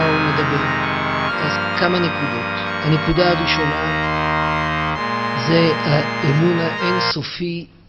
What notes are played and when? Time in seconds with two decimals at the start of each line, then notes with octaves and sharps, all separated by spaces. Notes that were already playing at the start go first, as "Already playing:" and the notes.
Already playing: F2 C3 D#3 G#3 G#5
0.36 A#5
0.82 C#6
1.27 G2 F3 A#3 F6
1.73 D#6
2.65 C#6
3.11 D#2 D#3 A#3
3.57 A#5
4.02 C6
4.94 A#2 G#3 C6
6.31 A#5
6.77 A#2 F3 A#3 C6